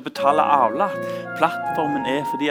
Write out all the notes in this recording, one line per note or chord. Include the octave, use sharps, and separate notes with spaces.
G#2 G3 C4 E4 C#5
C#5
A#2 F3 C4 E4
F5
G1 F2 C#3 E3 G#5
A#5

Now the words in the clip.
betale avlat. Plattformen er fordi